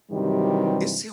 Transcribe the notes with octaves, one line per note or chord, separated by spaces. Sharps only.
G2 C3 D#3 E3 F#3 G3